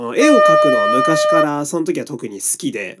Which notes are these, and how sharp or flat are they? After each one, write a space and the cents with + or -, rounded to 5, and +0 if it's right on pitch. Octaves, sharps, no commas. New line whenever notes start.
D#5 -45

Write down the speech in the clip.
絵を描くのは昔からその時は特に好きで。